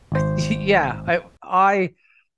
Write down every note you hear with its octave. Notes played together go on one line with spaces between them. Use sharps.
G#1 C5